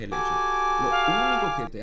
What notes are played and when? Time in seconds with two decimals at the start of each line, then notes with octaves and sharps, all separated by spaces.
0.12 F#4 G4 A4 G#5 D6
0.91 F5